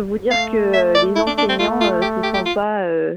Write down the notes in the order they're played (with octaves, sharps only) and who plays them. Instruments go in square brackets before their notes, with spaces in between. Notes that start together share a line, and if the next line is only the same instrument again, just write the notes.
[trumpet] A3 [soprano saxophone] F5
[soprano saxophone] E5
D5
E4
D4
D4
C4
[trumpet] A3 [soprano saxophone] F4
[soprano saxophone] F4
G4
G4
G4
F4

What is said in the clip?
vous dire que les enseignants se sont pas